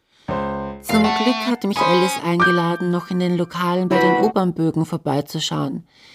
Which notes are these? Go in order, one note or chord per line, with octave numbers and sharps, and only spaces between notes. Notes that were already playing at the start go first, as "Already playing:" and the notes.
C#2 C5
F1 F5 C7
A3 F#5 A5
C#4 C5 B5 D#6
D6 G6
D3 C4 E4 F#4 B4 B5